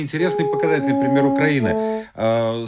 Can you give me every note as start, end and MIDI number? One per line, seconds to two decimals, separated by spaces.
0.20 0.77 68
0.79 1.48 61
1.60 1.99 57